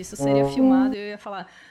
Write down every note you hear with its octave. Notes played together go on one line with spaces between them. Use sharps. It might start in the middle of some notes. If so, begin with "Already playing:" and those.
C#3
C4